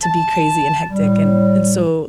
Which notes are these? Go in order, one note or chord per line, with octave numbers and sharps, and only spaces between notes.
A5
A2 G3